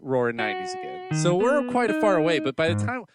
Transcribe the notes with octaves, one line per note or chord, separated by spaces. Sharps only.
F#4
D#3
B3
D#4
G#2